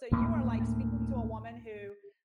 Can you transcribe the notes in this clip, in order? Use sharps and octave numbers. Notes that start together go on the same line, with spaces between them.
D2 A2 A#3